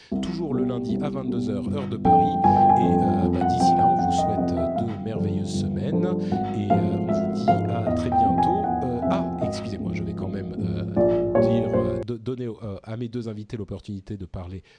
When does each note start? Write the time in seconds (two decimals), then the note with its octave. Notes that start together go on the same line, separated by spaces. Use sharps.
0.12 C2
0.50 B2 G3
0.89 C2
1.28 B2 G3
1.66 G1
2.05 F2 D3 F3 G5
2.44 G1 G#5
2.56 G5
2.69 G#5
2.82 F2 D3 F3
3.21 F2
3.41 F#5
3.59 C3 F3 G5
3.79 G5
3.99 F2 F#5
4.18 D#5
4.37 C3 F3 D#5
4.57 E5
4.76 G1 F5
5.16 G2 D3 F3
5.54 G1
5.92 G2 D3 F3
6.31 G#1 F#5
6.70 G#2 F3 F5
7.09 G#1 E5
7.48 G#2 F3 F5
7.86 E2 D#5
8.12 G5
8.25 C3 F3
8.38 G#5
8.64 E2 F#5
9.02 C3 F3 E5
9.41 G#1 D#5
9.80 G#2 F3
10.19 G#1
10.58 G#2 F3
10.96 A#1 D5
11.35 A#2 G3 C#5
11.73 A#1 C5